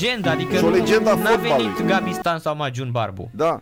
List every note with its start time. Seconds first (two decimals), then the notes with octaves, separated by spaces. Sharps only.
0.24 C#3 F#4
0.50 F#3 A3 G#4
0.76 F#3 A3 F#4
0.83 E4
0.91 F#4
1.21 G#4
1.30 F#4
1.47 G#4
1.65 F#4
1.76 A3
1.81 E3 G#3
2.02 F#3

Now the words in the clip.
legendă, adică și o nu, legendă a n-a fotbalului. venit Gabi Stan sau Magiun Barbu Da.